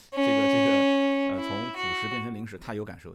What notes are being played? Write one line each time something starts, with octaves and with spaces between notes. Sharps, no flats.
C#4
E4
F#4